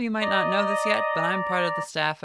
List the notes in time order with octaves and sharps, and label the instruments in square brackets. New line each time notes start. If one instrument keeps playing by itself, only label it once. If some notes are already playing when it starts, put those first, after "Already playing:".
[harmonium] D5 A#5 [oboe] D#5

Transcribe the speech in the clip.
you might not know this yet, but I'm part of the staff